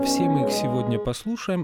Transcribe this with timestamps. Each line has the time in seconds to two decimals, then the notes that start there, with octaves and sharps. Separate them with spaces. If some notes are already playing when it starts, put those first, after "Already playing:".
Already playing: B1 B2 C#4
0.42 G#3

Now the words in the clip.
Все мы их сегодня послушаем.